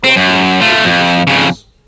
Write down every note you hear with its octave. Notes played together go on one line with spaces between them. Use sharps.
C4
F#2
A3 F4
F2
F2 C#3